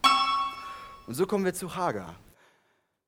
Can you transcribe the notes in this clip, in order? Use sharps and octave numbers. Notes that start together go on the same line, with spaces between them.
C#6 E6